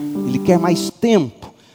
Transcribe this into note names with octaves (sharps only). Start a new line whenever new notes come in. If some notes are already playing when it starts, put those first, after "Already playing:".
Already playing: D3
G3
E4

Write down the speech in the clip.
ele quer mais tempo.